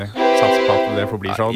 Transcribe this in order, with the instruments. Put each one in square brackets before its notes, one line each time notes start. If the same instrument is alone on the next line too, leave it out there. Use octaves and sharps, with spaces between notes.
[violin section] C4 E4 G4 B4 C5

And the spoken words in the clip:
satser på at det forblir sånn.